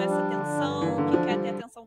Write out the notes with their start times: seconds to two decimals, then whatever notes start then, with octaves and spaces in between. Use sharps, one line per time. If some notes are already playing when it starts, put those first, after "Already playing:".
Already playing: F3 G3
0.08 D4
0.33 D3
0.57 G2
0.81 E3 A#3
0.98 D3
1.06 D4
1.13 F3
1.30 F3 G3